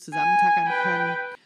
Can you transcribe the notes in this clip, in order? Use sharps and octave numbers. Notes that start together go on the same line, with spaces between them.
G#5
B4 G5